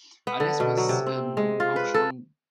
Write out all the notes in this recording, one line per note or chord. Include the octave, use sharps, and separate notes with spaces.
B3
D3
B2
F#3
C3
C4
G#3
F4
B4
A4